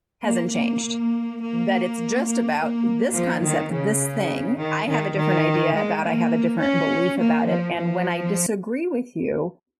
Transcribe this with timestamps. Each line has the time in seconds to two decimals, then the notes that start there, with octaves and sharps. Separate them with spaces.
0.23 A#3
0.53 A#3
1.40 A#3
2.27 A#3
3.13 F3
3.42 D#3
3.71 C#3
4.59 D#3
4.87 D#3
5.16 D#3
5.74 G#3
6.03 A#3
6.60 C#4
7.18 A#3
7.47 F3
7.77 F3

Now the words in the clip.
hasn't changed that it's just about this concept, this thing. I have a different idea about, I have a different belief about it. And when I disagree with you,